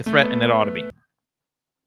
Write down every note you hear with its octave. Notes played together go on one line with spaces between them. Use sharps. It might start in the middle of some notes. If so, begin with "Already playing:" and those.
A3
B3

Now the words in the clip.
a threat, and it ought to be.